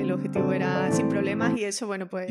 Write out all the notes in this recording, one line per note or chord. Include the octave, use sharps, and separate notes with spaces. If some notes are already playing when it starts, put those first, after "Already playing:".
Already playing: D3 G3 C4
D3 G3 C4 A4 D5
A4
A4 D5
A2 E3 A3 C4
E3 A3 C4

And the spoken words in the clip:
El objetivo era sin problemas y eso, bueno, pues...